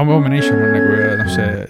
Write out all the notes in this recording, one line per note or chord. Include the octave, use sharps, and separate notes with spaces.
G#3 C#4
B3 A4 G#6
F#2 C4